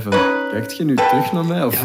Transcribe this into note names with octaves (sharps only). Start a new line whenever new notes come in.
C#4 D#4 B4
A4 B4 G5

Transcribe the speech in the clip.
van... Kijkt je nu terug naar mij of